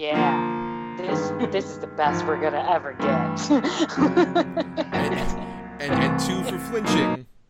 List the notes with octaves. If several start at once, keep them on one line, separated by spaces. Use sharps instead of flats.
D3 F3 A#3
G2 D#3 G#3 B3
A#1 G#2 F3
G2 E3 A3
F2 C#3 F#3
C2 A#2 F#3 A#3
C2 C3 E3 A3
B2 F#3 A#3 D#4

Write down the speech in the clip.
yeah, this this is the best we're gonna ever get. and, and and two for flinching